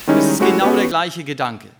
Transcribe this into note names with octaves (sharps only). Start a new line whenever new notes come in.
D#3 G3 G#3 C#4 D#4 E4
G#3 A3 C#4 E4 F#4 G4
B3 C#4 F#4 G4 B4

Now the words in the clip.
Das ist genau der gleiche Gedanke.